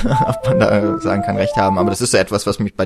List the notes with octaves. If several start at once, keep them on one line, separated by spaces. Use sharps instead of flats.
A5
E5
C5
C5
E4
E4
F5
D5
A5
F4